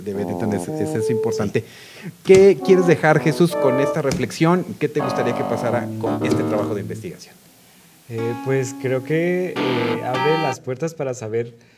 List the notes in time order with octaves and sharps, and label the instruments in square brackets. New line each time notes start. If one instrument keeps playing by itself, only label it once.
[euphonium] F2
D#3
A4
[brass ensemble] C4 C#4 F#4
E2 B2
G1 D#4 A4 D5
[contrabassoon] G1 [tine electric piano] C#5 F#5 D#6
[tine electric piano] A2
[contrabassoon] D2
D#2
[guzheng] C#4
[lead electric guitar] B2 E3 [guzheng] D4
[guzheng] F#3 [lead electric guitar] G4